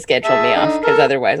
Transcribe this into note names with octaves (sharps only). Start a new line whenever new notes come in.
G#4 E5 A5
D3 D#4
A4 A#4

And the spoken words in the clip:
schedule me off because otherwise